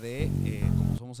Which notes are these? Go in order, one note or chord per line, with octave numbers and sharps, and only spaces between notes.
F#1
F1